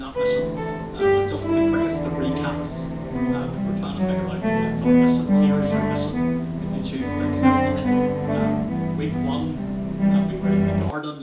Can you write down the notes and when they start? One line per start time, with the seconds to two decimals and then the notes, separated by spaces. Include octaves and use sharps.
0.15 D2 C3 E3 B4
0.57 A4
1.00 G2 D3 G4
1.43 E4
1.87 E2 D3
2.71 D2 C3 E3
3.15 B3
3.56 F#2 E3 G3
4.00 F#3
4.43 E2 B2 A3
4.86 B3
5.28 G2 D3 G3
5.71 A3
6.13 E2 C3 E3 B3
6.57 G3
7.00 F#2 D3 B3
7.42 C4
7.85 G2 D3 B3
8.28 A3
8.70 G2 E3 B3
9.13 B3
9.55 D2 C3 E3 G3
9.99 G3
10.41 F#2 E3 G3